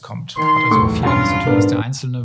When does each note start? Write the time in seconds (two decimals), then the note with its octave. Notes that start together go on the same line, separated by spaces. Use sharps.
0.37 D#3 C6
0.71 B1 E2 A2 C#6
1.03 G2 C#4 F4 C6
1.47 G#2 B3 D4 A#4